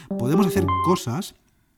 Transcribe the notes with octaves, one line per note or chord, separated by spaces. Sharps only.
G3
G4
F#2
C6